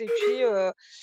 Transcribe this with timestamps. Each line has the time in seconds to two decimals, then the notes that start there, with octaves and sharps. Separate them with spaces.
0.08 A#4
0.20 G#4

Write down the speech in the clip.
Et puis euh,